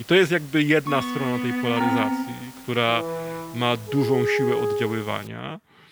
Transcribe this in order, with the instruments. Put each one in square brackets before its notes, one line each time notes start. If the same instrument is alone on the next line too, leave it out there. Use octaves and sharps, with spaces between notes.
[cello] B3 [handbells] C#6
[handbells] C4 A#5
[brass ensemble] E3
G#4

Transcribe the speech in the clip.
I to jest jakby jedna strona tej polaryzacji, która ma dużą siłę oddziaływania.